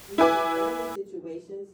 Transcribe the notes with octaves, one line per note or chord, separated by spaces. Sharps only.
E4 B4 G#5 D6